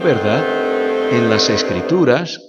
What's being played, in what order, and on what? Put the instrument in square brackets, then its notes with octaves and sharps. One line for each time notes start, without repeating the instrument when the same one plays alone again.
[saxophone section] G2 D#3 A3 B3 C4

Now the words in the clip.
verdad, en las escrituras,